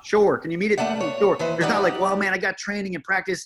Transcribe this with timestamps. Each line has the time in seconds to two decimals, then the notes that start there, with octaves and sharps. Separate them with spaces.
0.78 F2 F3 A3 A#3 D5 F#5
1.00 C#5
1.39 D#2 E3 B4 C5
1.61 F#3 G3 D#4 G4 D5 F#5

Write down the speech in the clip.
Sure. Can you meet at two? Sure. There's not like, well, man, I got training and practice.